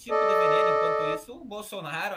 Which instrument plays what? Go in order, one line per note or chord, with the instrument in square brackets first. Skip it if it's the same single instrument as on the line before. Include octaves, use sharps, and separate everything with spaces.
[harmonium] A4 D5 D#5